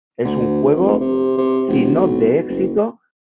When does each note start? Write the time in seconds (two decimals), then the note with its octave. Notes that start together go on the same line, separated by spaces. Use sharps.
0.24 D2
0.75 F1
1.01 C3
1.38 C3
1.68 E1
1.95 B1
2.48 F#1